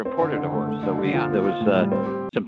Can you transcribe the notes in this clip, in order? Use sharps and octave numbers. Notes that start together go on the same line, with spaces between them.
C4
D3
D3
A3
A3
D3
D3
F3
A#3
F4
A2
G3
C4
G4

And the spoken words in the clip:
imported a horse, so we Yeah. there was uh, some